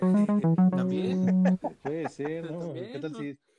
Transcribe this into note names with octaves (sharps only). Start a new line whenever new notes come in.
F#3
G#3
G#3
E3
F#3
F#3